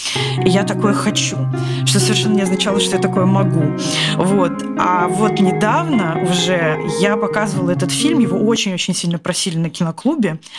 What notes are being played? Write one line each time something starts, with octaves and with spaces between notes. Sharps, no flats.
C3 G#4
F#3 F#4
C3 D#4
C4 C#4
C3 D#4
C3
C3 F4
C3
F#3 F#4
F#3 F#4
C4 G#4
F#3 A#4
C3 F#4
C3 D#4
F#3 D#4
C4 D#4
C#4
D#3 D#4
G#3
C4 C#4
G#3
G#3 D#4
D#3 F#4
G#3 F#4
F#4
D#3 G#4
D#3
D#3 F4
C4 F#4
D#3 G#4
C4 A#4
G#4
G#3 A#4
G#3
D#3
C#3
C#3
A#3
C#3